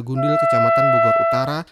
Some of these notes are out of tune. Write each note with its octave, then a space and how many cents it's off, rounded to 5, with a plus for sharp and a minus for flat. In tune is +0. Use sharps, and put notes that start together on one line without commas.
E5 +20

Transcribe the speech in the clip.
Gundil, Kecamatan Bogor Utara.